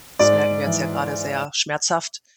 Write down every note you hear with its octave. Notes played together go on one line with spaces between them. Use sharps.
G#2 D5
E3